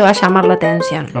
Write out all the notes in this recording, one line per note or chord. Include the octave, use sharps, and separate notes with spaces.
B4
F#4
A4
D#5
C5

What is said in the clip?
va a llamar la atención.